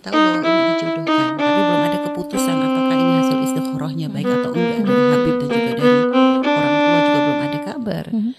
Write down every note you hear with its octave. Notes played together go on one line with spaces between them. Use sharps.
D#4
E4
D#4
D4
C4
B3
A#3
B3
A#3
B3
C4
D4